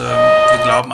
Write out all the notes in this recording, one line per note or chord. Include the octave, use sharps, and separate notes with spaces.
D#5